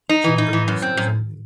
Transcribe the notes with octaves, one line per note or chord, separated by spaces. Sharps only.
D#4
E3
D#4
E3
F#2
C4
F#2